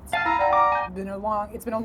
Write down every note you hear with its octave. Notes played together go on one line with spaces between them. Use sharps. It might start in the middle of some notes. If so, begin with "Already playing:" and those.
F5 G#5 A5 F6
E4 A#5 B5 E6
D5 F#5 G5 A#5
A#5 D6
G#5 G6